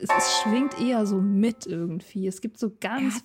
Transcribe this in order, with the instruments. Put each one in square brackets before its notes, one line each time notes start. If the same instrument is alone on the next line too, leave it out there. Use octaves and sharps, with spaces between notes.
[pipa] C4 F#4 C#5 A5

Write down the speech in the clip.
Es, es schwingt eher so mit irgendwie. Es gibt so ganz ja.